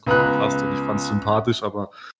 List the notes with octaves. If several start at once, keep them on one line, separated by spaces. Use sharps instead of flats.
C#2 B3 A#5 B5 F#6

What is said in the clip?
gut gepasst und ich fand es sympathisch, aber